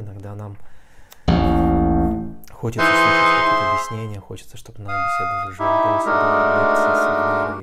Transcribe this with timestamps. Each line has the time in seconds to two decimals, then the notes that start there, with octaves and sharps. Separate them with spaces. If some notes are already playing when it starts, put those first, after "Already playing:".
1.28 A1 D#2
2.79 E3 D#4 G#4 C5 E5 C6
4.88 F5 D#6
5.59 D#4 E4 G4 E5
6.06 G#3 A3 D4 D#4 F#4 A#4